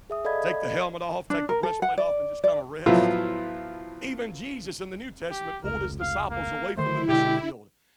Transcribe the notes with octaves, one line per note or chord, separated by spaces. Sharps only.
G#4 E5 D#6
A4 D5 D#5 F5 B5 G#6
D4
A#4
A4
F#5
D5
D5
A2 F3 F#3 B3 E4 F4
G4
F1 C#2 A#4
F5
A#3
D3 D#3 A3 E4 C5
B2 D3 G#3 G4